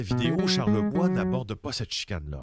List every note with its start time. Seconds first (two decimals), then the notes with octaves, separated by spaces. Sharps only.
0.11 B2
0.24 E3
0.39 F#3
0.67 G#3
0.95 F#3